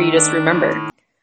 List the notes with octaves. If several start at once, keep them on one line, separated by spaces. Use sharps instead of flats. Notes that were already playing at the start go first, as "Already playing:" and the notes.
Already playing: D#3 A3
D4
A2